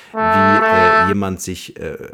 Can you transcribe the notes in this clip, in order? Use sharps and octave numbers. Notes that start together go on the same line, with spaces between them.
A3
A3